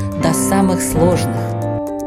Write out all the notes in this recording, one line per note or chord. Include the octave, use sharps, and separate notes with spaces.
C3 G3 C4 C6
A2 F3 B3